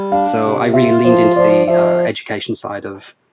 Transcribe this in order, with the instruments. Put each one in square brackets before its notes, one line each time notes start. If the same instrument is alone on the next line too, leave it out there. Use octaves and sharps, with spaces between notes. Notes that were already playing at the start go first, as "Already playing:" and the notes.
Already playing: [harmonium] G3
[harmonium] D4 [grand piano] F5
[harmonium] C3
[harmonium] F4 [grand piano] E5
[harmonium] F3 [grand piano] C5
[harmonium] F3 [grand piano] D5
[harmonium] F3 [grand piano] E5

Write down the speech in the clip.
So I really leaned into the uh, education side of